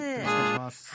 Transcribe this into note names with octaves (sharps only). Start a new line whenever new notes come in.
A#2 G#3 D4 F4 G#4